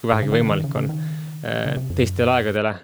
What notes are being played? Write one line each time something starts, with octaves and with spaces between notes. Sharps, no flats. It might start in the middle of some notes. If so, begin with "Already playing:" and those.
G#2
C#3
D#3
C#3
D#3
C#3
C#3
D#3
C#3
C3
F2
F#2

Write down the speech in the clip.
kui vähegi võimalik on teistele aegadele,